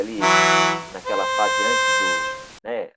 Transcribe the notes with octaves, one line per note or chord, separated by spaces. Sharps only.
E3 F#3 E4
C5